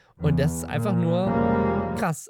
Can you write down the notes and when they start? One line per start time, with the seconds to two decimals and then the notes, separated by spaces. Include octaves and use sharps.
0.19 E2
0.73 A#2
1.25 F1 C#3 F3 G3 G#3 A#3